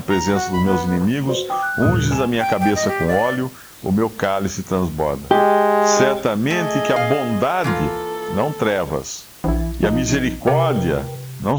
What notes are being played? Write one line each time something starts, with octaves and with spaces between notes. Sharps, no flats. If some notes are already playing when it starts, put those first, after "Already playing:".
A#5
F#4
B5
B3
B3
F#4 B4 C5
G5 D6 D#6
F#6
D#1 D#6
G#5 E7
G5
G5
D#5
G4
D5
G#3 G4
A3 G#4 D#5
F5
E3 A#3 F4 A4
A#1 E3 E4
F3 D#4
C3 A#4 B4 G5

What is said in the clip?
presença dos meus inimigos, unges a minha cabeça com óleo, o meu cálice transborda. Certamente que a bondade, não trevas, e a misericórdia, não